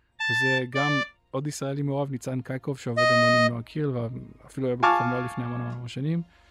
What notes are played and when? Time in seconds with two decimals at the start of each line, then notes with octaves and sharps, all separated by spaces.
0.19 A5
0.74 D5
2.97 D#5
4.83 F5 G#5 A5 C#6 D6 F6